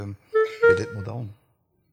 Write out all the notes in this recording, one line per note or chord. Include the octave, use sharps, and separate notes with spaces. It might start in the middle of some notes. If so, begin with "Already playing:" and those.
A4
A#4